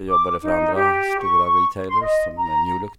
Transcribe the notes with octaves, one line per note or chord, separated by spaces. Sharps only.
D6
D#4
G4
C#6
C6
D#5
A#5